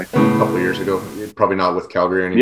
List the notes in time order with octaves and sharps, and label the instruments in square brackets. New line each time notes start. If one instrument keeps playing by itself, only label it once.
[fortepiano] A2 C#3 B3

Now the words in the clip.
A couple years ago. Probably not with Calgary anymore.